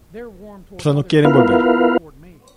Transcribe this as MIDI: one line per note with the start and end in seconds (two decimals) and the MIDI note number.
1.25 1.97 59
1.25 1.97 64
1.25 1.97 65
1.25 1.97 70
1.25 1.97 71
1.25 1.97 77